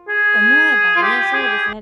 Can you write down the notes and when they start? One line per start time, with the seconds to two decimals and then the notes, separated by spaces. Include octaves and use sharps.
0.08 G#4
0.96 F4
1.02 G4
1.34 G#4